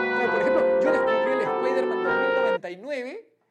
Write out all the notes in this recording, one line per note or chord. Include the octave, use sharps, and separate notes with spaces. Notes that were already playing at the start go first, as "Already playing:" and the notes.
Already playing: G#2 D#3 F#3 A#3 B4
G2 D3 F3 A#3
D#3 G#3 C4 E4 A#4
A4
G#4
B2 G3 B3 D4 A4
D3 G3 C4 D#4 A#4